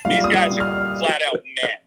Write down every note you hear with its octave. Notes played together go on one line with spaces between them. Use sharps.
A#2 G3 F5
D#6
F6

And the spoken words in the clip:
These guys are flat out men.